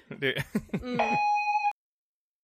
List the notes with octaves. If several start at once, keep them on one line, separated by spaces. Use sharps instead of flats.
G#5